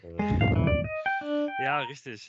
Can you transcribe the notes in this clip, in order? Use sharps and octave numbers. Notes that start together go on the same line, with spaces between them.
G#3
F5
E3
D5
D#5
G5
D4
G5
A#5